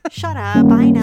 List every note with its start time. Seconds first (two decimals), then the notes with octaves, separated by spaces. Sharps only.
0.18 G2
0.54 D#3 G3 A#3 C#4